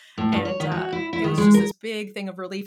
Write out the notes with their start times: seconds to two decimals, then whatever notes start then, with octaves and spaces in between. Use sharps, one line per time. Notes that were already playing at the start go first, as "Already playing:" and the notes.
0.18 A2
0.33 G2
0.45 C#5
0.60 D#3
0.72 F#4
0.92 E4
1.13 E4
1.24 D#3
1.38 G#3
1.54 A#4